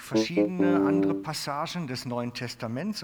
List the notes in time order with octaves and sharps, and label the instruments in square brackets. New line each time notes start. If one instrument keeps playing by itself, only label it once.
[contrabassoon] A2
G#2
G2